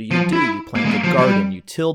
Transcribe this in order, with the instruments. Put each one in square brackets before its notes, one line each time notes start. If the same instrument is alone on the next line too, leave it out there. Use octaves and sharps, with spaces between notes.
[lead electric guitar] F3
E4
A#3
G#3
A#3
F3
G3